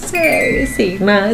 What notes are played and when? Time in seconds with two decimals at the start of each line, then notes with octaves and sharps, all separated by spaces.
0.15 D#7
0.24 D7
0.32 C7
0.41 B6